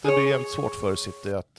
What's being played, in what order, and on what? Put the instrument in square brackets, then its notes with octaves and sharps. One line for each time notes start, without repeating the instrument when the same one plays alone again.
[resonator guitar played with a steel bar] G#4 C#5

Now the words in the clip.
det blir jävligt svårt för City att